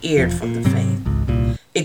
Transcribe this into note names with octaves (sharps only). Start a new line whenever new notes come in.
E1 F3
A#2
G#2 C3 F#3 C4
G#1 C#2
D#1 C2 A#2